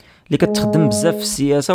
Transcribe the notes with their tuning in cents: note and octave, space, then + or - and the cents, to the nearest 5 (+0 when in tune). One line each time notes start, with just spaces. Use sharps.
G#3 +10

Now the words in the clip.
اللي كتخدم بزاف في السياسة.